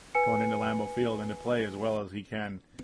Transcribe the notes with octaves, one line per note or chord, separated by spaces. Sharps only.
B4 G#5 C#7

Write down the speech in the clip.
going into Lambeau Field and to play as well as he can